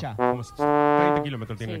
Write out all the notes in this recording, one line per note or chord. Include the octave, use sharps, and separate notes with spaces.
B2
D3